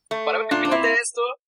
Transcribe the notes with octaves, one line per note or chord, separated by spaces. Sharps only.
A3
A#2 D4 F4
D4
C4 E4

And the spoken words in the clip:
para ver qué opinan de esto.